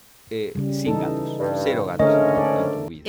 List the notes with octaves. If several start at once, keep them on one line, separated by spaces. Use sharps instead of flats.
C#3 G3
E3 D#4 A4
G2
G#2 D3 A3 C#4 A#4 D#5
A4 D5